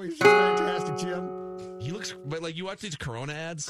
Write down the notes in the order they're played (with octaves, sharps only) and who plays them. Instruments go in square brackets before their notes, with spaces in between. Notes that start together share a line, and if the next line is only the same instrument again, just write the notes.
[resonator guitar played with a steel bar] F#3 G#4